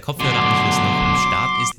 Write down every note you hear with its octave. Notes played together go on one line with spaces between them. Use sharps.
B2 D3 F#3 C6 D6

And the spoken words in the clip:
Kopfhöreranschluss noch am Start ist